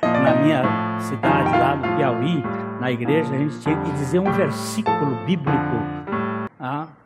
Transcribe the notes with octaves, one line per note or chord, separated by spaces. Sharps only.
A#2 F3 D#5
D5
D#4 D#5
A2 F3
F2 D#3 G3 F4 F5
G5
F4 F5
A2 F3 F4 F5
A2 G3
A#2 F3
F2 D3 G3
A2 G3 G4 G5
A2 F3 A4 A5
F2 D3 F3
G3
A2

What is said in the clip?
na minha cidade, lá no Piauí, na igreja, a gente tinha que dizer um versículo bíblico. Ah,